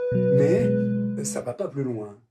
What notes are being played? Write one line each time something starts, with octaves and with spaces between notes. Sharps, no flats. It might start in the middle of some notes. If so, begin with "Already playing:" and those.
Already playing: B4
B2 F#3
B2 G#3